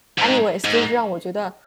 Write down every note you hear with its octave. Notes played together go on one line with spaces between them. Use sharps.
G#2
G#2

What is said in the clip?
，anyways，就是让我觉得